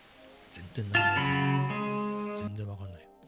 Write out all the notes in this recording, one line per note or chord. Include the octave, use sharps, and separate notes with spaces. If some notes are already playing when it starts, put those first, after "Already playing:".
F4 A5
C#3 F#3 B5
G#3